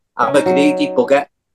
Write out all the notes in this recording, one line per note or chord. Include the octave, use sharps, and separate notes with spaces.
C#4
D#4
F#3